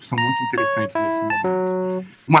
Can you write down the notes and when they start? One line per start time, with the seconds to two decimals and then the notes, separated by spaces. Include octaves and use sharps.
0.18 A#5
0.58 C#5
0.95 E4
1.30 A5
1.44 F#3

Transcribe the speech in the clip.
que são muito interessantes nesse momento. Uma